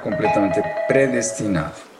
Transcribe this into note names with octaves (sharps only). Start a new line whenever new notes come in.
D#5
E5 G#5
E5
E5
D#5
E5
E5
C#5
C#5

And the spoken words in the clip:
completamente predestinado.